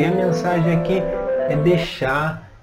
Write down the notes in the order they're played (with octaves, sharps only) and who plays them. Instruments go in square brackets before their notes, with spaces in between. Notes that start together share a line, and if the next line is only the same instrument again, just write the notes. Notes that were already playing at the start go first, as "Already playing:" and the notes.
Already playing: [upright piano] E3 F4 [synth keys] A4 B4
[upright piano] B3
A3
E4
[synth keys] D5
[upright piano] F3 [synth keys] C5
[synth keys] B4
[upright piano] C4
[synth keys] B4
[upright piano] G3 [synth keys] B4
[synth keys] C5
[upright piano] B3
[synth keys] E5
[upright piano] A3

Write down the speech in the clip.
E a mensagem aqui é deixar